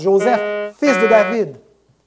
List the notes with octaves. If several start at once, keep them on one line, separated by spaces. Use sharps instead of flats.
G#3
F#3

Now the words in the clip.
Joseph, fils de David,